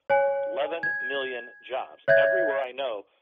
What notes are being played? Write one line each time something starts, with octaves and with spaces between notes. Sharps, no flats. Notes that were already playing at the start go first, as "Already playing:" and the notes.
C#5 G#5
G#6
C#5 E5 G6 G#6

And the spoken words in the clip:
11 million jobs. Everywhere I know